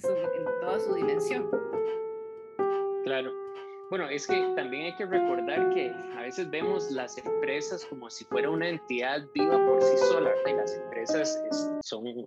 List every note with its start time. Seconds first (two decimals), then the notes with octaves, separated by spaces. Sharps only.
0.04 C5
0.24 B4
0.46 B4
0.67 A4
0.89 G4
1.02 G#4
1.17 G#4
1.31 G#4
1.53 A#4
1.73 A4
2.59 G4
4.29 F#4
5.13 F4
5.56 F#4
6.61 G#4
7.26 A4
8.31 G#4
9.39 G4
9.52 G4
9.67 C5
9.81 C5
10.01 B4
10.23 C5
10.45 G#4
11.09 D#4
11.51 D4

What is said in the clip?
su, en toda su dimensión? Claro. Bueno, es que también hay que recordar que a veces vemos las empresas como si fuera una entidad viva por sí sola, ¿verdad? Y las empresas es, son,